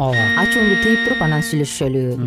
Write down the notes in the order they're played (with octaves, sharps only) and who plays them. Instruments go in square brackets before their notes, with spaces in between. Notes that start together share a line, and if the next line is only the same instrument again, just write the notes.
[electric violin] A#3 A#6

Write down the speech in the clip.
ооба. Ачууңду тыйып туруп анан сүйлөшөлү